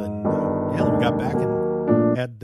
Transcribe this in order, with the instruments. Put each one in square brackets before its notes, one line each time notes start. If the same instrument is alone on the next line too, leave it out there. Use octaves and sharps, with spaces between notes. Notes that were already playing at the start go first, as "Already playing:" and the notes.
Already playing: [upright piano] G#2
G1 G2 D#3 G3
F1 D#2 D#3 G#3 D4
D#2 D#3 F#3 A#3
A#1 A#2 F3 A3 D4